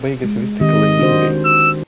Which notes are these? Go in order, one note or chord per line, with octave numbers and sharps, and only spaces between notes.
G#3
D#3 C4 G4 D#5
D4 F#4 C5
E6